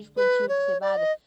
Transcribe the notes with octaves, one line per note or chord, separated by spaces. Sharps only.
B4
C#5
D5
D#5